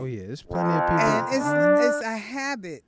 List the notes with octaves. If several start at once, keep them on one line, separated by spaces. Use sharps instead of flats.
F2
D4